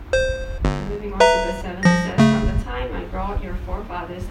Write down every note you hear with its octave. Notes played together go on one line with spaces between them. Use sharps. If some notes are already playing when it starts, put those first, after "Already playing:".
C5
G1
B4 E5 A#5
F3 A#6
C#3 A3